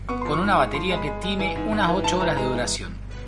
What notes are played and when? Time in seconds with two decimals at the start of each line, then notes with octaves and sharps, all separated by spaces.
0.09 B3 C#6
0.22 F3 C6
0.33 C#6
0.42 G#2
0.58 G#3
0.74 F3 C6
0.90 G#3
0.96 B5
1.07 G#3
1.23 G#3
1.39 E3 G#5
1.55 G#2
1.72 G#2
1.88 E3
2.04 G#2 A5
2.20 E3 A#5
2.37 G#3 A#5
2.53 E3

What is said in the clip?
con una batería que tiene unas 8 horas de duración.